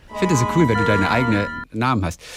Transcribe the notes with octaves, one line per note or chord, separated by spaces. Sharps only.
D#2 G#3 B5
A#3 F6 A6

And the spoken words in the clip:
Ich finde es so cool, wenn du deine eigenen Namen hast.